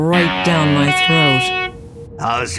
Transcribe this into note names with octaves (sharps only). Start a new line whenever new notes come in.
F#2
F#4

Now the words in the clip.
right down my throat. How's